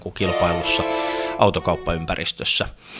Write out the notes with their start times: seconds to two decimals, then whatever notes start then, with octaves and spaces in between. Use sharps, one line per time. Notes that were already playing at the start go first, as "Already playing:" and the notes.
0.21 F4 F#4 A4 D5 D#5
0.62 E4 F4 A4 C5 D5 E5
1.57 F#4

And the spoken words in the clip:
kuin kilpailussa autokauppaympäristössä.